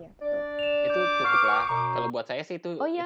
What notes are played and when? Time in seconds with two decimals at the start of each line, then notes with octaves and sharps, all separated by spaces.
0.21 D4 D5
0.59 E7 F7
0.90 D6 G6
1.24 B3 C#6 F6 C7
1.69 F#2 B2 A#5